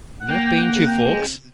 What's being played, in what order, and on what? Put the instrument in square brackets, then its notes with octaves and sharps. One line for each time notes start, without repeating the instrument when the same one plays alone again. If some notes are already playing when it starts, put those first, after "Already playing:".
[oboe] F#5
[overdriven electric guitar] A#3 [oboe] G5
[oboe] G5
F#5
G5
[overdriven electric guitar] G#3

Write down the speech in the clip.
Una pinche El- Fox.